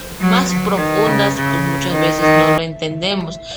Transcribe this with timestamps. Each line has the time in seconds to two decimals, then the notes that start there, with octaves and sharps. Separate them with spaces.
0.20 F#3
0.48 F#3
0.77 D#3
1.06 C#3
1.35 C#3
1.91 D#3
2.20 D#3